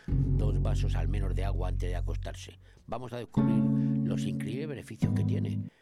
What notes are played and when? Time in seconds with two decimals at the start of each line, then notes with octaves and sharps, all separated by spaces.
0.08 F#1 C3
3.37 C#3 A3 C4 C#4
5.02 G#2 D#3 G3 B3